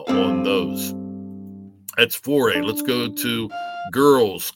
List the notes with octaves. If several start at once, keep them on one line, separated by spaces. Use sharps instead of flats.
G2 C4 A4 F5
D4
F5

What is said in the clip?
on those. That's 4A. Let's go to girls